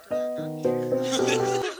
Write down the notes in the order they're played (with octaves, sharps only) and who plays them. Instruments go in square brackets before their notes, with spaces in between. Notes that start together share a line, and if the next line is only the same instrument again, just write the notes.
[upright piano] B3 D#5
D#3
B2 C5
C4
B2 G4
A4
G4
B3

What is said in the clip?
对，啊，拿别人的。